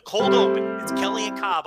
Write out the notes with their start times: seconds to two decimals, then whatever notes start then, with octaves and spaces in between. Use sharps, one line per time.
0.19 G3 A3 C4 G4 C5 E5
0.82 G3 C4 E4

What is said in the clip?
cold open. It's Kelly and Cobb